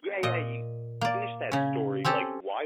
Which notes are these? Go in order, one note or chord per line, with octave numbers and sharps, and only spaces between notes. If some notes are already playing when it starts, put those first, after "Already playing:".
A#2 D#5
A#3 D5
C#3 C#4
C4 C#4 G4 A4